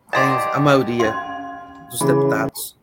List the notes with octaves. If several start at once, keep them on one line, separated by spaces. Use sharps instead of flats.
G4 D5 D#5 F#5 A5 C6
C#4 F5 C6 G#6
C#3 E3 B5